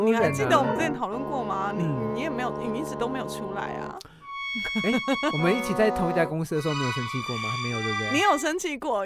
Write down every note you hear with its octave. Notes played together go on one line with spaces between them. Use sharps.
G1 C#5 D5 C#6 C7 D7
G3 C4 B4
A#4 B4 C#5 D#5 A5 A#5
D3 E3 A#3 F#4 G#4
D2 G#3
C#6
F#3 B3
B5 C#6 D#6 F#6
D6
C#6
G4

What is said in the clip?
你还记得啊我们之前讨论过吗？你嗯你也没有，你一直都没有出来啊！哎我们一起在同一家公司的时候没有生气过吗？没有，对不对？你有生气过？